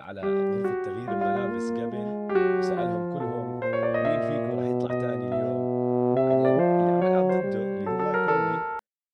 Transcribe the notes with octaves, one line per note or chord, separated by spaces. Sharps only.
G3 G4
F#4
G3 F4
F4
F4
A#3
G#3
G4
F#3 F#4
F3 F4
B2 A4
A#2 C5
C#5
D5
D#5
E5
B2
B2 D#5
E5
C3 E5
E5
D5
F3 C5
F#3 C#5
C#5
C5
G3
F#3 A4
A4
A#4
E3 A4